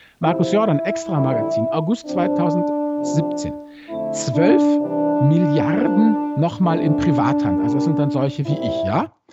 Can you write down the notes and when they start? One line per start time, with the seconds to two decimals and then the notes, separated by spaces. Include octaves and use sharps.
0.24 C3 F3 C4 E4
1.15 F2 D3 G3
2.06 G2 F3 C4 D4
2.98 C3 F3 C4
3.89 F2 D3 A3 C4 E4
4.35 D4
4.80 C3 E3 G3 D4
5.72 G2 F3 A#3
6.63 F2 E3 A3 C4 D4
7.55 A#2 G3 A#3
8.46 A#2 G3 C4 E4